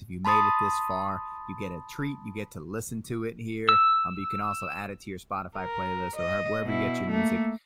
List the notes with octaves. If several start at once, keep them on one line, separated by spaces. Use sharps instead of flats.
A5 B5 C6 D#6 A6
E6
A#4
D#5
B2 E4
A3 A#3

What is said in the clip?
If you made it this far, you get a treat. You get to listen to it here. Um, but you can also add it to your Spotify playlist or wherever you get your music.